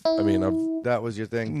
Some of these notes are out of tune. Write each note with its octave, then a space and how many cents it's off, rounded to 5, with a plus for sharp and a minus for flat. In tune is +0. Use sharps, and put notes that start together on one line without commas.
E4 -30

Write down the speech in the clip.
I mean, I've That was your thing.